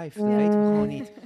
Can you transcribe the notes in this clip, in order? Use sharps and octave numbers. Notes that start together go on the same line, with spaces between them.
G#3